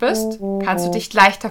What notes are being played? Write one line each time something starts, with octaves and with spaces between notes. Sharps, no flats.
A3
G3
F3